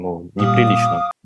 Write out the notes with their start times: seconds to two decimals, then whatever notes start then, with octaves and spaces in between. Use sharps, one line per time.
0.39 A#2 G3 F5 D6 D#6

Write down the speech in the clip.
ну, неприлично